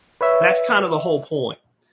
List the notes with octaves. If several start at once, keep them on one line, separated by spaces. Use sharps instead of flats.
B4 C#5 E5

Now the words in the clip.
That's kind of the whole point.